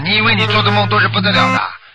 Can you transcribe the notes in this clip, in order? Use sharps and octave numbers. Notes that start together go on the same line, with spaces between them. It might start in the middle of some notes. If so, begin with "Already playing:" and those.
Already playing: A2
A2
A3
G#3
A2
G#3
A2
F#3
C4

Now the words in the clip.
你以为你做的梦都是不得了的？